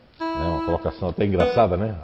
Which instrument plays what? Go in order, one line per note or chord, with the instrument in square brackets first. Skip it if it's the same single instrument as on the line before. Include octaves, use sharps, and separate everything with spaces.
[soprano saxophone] E4
[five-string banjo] B3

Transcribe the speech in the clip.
né, uma colocação até engraçada, né?